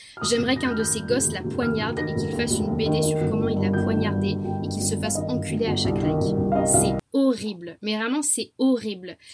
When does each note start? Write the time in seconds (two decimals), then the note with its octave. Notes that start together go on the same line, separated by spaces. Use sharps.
0.17 F6
0.21 F1 D#6
0.39 F1
0.56 F1 A#6
0.64 G6
0.71 F6
0.74 D#3
0.80 G6
0.92 D#2
1.10 F1
1.27 F1
1.44 F1
1.62 D#2 F6
1.80 F1
1.97 D#3 A#6
2.16 F1
2.33 D#2
2.51 F1
2.67 D#2
2.86 D#3
3.03 D#3
3.21 G1
3.39 G1
3.56 G2
3.73 G1 G6
3.91 D#3
4.09 G2
4.26 G1
4.44 G1 G5
4.61 G1
4.80 G1
4.97 G1
5.04 F5
5.14 D#3 D#5
5.33 G1
5.49 G1
5.67 G1
5.85 C2
6.03 D#3
6.21 C2
6.38 C2
6.52 F5
6.56 C3 D#5
6.74 C2 F5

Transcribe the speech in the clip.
J'aimerais qu'un de ses gosses la poignarde et qu'il fasse une BD sur comment il l'a poignardé et qu'il se fasse enculer à chaque like. C'est horrible, mais vraiment c'est horrible.